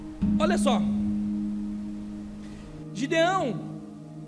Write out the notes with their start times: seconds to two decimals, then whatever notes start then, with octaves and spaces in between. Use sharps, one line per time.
0.22 G#3 C4